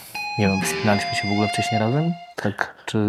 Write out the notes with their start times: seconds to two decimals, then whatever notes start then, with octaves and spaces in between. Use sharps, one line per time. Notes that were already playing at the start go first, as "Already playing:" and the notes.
0.15 G#5
0.62 A#3 G4
0.93 F5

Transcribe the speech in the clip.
nie wiem, wspinaliśmy się w ogóle wcześniej razem? Tak, czy...